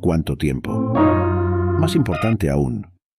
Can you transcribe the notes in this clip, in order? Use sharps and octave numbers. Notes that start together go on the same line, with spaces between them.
A2 C4
F#2 D#4 F4 C#5
D#5 F5 D#6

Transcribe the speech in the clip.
cuánto tiempo. Más importante aún,